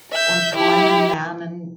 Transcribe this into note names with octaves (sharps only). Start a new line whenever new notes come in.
E5 G6
E4 G4